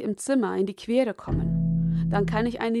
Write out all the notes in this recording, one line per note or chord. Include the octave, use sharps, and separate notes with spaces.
F1 E3